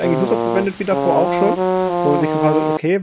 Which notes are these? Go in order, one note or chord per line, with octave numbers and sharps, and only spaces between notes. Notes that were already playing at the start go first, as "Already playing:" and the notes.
Already playing: C3
A#2
C#3
F3
F#3
F3
D#3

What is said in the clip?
eigentlich nur so verwendet wie davor auch schon wo man sich gefragt hat, okay,